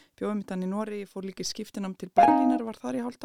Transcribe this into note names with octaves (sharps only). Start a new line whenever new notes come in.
D#4 F5 G#5